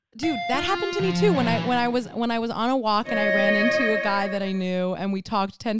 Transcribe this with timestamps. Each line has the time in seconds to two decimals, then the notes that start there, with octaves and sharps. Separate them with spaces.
0.24 F5
0.55 F4
1.01 F3
1.35 A#2 C#5
1.47 E3
3.07 C#5 D#5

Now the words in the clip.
dude that happened to me too when i when i was when i was on a walk and i ran into a guy that i knew and we talked 10